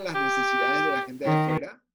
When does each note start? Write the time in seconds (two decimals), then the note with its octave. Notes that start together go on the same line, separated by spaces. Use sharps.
0.15 G4
1.24 D#3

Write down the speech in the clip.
las necesidades de la gente de afuera,